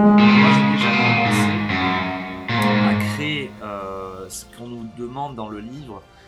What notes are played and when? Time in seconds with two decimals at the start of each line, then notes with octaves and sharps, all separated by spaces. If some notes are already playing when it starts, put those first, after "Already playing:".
Already playing: G#3
0.19 A#2
0.28 B2
0.38 C#3
0.82 A#2
0.93 B2
1.05 A#2
1.26 G#2
1.70 F#2
2.49 A#2
2.58 G#2